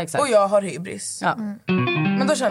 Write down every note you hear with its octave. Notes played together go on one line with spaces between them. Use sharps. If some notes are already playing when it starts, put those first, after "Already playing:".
F#3
B2
F4
D#3
G3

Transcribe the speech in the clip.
exakt. Och jag har hybris. Ja. Men då känner